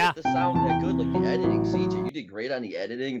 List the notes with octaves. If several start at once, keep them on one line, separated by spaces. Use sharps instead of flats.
C3 G5
G5
A5
E2 A5
G5
C3
F#3
A1
F#3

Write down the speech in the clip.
get the sound that good. Like the editing, CJ, you did great on the editing.